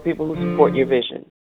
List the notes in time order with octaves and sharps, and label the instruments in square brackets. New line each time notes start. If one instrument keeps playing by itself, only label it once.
[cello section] D3 F3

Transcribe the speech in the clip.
people who support your vision.